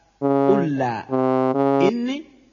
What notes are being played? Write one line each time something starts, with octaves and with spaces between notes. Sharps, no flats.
C#3
C3
C#3